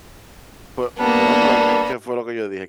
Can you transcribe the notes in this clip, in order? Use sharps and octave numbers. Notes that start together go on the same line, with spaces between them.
G3 A#3 B3 D4